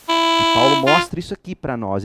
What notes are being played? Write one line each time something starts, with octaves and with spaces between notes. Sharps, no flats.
E4
F4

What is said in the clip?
E Paulo mostra isso aqui para nós.